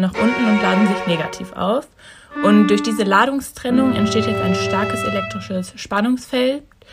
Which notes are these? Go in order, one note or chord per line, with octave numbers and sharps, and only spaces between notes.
F#3 F#4 A#4 C#5
D4
F#2 A2 G3 E5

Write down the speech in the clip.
nach unten und laden sich negativ auf. Und durch diese Ladungstrennung entsteht jetzt ein starkes elektrisches Spannungsfeld